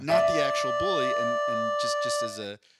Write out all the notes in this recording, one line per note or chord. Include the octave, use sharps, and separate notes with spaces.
D5 E5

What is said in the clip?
not the actual bully. And and just just as a,